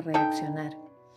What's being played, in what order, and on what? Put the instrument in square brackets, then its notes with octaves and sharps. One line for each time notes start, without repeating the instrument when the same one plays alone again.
[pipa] D#4 A4 G5